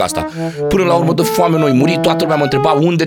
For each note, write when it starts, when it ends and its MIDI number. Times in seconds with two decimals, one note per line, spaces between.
0.09 0.26 63
0.31 0.47 52
0.52 0.72 50
0.78 1.12 49
1.18 1.46 69
1.55 1.71 76
1.72 2.26 52
2.27 2.49 78
2.50 2.77 68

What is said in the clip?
asta. Până la urmă de foame noi muri, toată lumea mă întreba unde